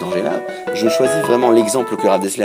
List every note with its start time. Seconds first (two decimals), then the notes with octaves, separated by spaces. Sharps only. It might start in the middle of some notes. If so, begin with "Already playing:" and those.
Already playing: B4
0.12 D5
0.30 F#4
0.48 F#5
0.67 B4
0.86 E5
1.05 G#4
1.24 B5
1.42 E5
1.61 B5
1.80 A4
1.98 A4